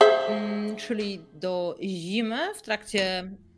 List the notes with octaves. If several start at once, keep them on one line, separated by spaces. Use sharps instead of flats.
G#4 C5 E5